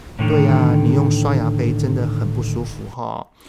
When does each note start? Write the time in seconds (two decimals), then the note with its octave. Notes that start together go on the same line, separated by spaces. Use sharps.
0.19 A2 D3 D#3